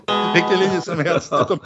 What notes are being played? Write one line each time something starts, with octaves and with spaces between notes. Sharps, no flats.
B2 G#3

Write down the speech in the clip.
vilken linje som helst.